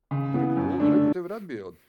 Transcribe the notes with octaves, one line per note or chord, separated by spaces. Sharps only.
C#3
E3 B3
F#2
D3 A3 D4